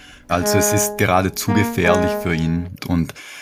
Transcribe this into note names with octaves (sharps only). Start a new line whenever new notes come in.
G#3
A#3
G#3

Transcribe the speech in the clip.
Also es ist gerade zu gefährlich für ihn und